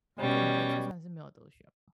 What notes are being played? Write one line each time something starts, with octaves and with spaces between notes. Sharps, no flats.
B2 G3 C#4